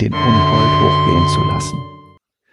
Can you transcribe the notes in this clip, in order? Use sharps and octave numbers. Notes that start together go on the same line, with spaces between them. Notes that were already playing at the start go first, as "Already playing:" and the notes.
F#2 D3 C6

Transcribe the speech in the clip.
den Unhold hochgehen zu lassen.